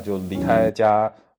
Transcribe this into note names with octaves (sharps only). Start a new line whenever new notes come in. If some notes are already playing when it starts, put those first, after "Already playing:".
Already playing: G#3
E1 E2 D#3 F#3 C#4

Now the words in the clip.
就离开家